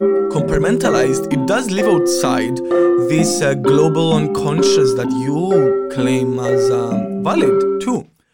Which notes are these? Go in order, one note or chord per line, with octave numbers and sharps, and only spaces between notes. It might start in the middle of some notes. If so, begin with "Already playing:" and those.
Already playing: G#3 E4 G4 C#5
E3
G#3 E4 G4 C#5
C4
F4 C5
C4
F4 C5
G#3
C#4 G4
G#3
C#4 G4
C4
G4 C#5
C4
G4 C#5
G3
C#4 G4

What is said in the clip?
compartmentalized, it does live outside this uh, global unconscious that you claim as um, valid too.